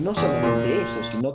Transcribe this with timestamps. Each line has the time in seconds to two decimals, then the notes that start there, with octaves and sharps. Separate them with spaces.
0.17 E2
0.43 A#2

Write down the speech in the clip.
no solamente eso, sino